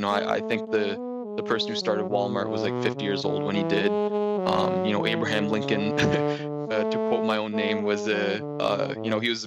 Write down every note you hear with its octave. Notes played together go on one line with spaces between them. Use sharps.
A3
A3
A3
B3
G#3
F#3
B2
A2
B2
C#3
D3
E3
G#3
G#3
F#3
E3
D3
C#3
D3
D3
A3
A3
G#3
F#3
D3
C#3
A2